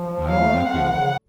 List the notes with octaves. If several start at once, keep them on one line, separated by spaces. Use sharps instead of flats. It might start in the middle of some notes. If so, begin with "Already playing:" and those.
Already playing: F3
F#3 F5
A3
C4
C4 F#5
F3
D#3
C#3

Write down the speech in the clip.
a alguna que